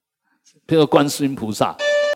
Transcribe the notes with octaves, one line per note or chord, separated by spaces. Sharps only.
D5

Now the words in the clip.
比如观世音菩萨，